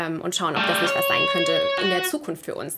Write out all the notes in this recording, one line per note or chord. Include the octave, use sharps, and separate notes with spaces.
G3 A3
C#5
F#4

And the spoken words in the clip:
und schauen, ob das nicht was sein könnte in der Zukunft für uns uns.